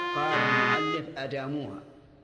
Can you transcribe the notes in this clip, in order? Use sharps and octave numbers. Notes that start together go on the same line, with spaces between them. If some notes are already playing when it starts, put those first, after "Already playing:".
Already playing: F4
B2 G#3 B3 G#4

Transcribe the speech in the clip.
قال المؤلف أداموها